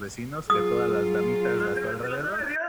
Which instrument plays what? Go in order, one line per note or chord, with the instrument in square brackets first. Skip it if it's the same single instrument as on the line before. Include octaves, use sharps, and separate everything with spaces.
[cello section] F#3 F4 [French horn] G#4 [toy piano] D#6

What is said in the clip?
vecinos, que todas las damitas a su alrededor.